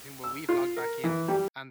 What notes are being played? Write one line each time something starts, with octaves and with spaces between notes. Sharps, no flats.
E6
F4
A#4
E3
G3